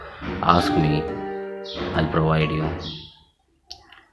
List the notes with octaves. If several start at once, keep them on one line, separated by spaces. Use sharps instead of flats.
D4 D#4 F#4 G#4 F5 G5
A#4
G3
A#2 F4
C#5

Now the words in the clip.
ask me. I'll provide you